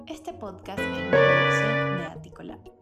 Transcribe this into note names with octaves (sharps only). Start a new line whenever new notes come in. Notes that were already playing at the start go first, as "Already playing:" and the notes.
F2 A3 C4 B4
C#3 C#4 A#4 B4 C#5 D5